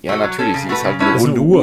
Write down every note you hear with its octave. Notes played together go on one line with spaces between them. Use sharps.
A3 F#4
F#3
C#4 A4
C#3
A3 F#4 B4
C#3
A3 C#4 E4 B4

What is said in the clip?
Ja, natürlich, sie ist halt eine runde eine Uhr.